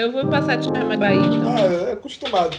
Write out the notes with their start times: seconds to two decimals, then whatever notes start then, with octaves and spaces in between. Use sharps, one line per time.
0.22 D#3 G3 C4 D#4 G4
0.65 A3 C4 F4 G#4
1.07 D#3 G3 A#3 D4 G4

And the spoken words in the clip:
Eu vou passar a te chamar de Bahia, então. Ah, é acostumado.